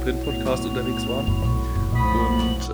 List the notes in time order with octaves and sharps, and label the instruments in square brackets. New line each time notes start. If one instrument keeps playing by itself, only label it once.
[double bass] A1 B2 [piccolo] F7
[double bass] F1 F3 [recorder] B5 [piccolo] D#6
[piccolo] F#7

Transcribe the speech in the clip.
Print-Podcast, unterwegs waren. Und